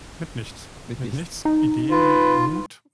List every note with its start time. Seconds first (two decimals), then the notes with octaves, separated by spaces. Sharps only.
1.45 D#4
1.91 F4 B4